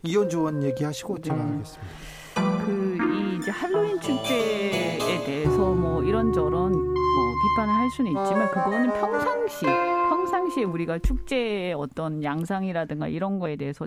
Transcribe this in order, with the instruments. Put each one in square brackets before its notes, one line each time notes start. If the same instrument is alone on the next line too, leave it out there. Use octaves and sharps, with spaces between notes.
[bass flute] C5
[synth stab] D#3
F3 G3 A3 B4 D6
A#3 D#4 F4
A6
E3
[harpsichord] A2 G3
D5 E5 G5 G#5 D6
G#3 C#4
A#2 E3 B4 F#5 G#5
D4 G#4 C5 D#5 E5 G#5
[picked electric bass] D2 B2 D3 [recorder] F#4
[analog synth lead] C6
[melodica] G3
C#5
C4
D#5
G#3
D4
[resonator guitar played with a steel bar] F4 C5